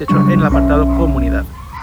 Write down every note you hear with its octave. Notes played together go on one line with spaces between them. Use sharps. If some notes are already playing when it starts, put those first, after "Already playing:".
C#3 F#3 G3 D4 C#6
B1 C#4 E5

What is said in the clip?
hecho en el apartado comunidad.